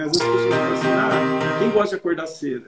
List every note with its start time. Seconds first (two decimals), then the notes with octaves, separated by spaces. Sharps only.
0.20 A#2 A#3 F4 A#4
0.51 C3 D#3 C4 D#4 G4
0.81 C3 D#3 C4 D#4 G4
1.10 C3 D#3 C4 D#4 G4
1.40 C3 D#3 C4 D#4 G4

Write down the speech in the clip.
Às vezes as pessoas falam assim: ah, quem gosta de acordar cedo?